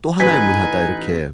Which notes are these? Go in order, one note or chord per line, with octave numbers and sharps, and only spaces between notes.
A1 D#4 B4 G#5 B6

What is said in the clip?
또 하나의 문화다 이렇게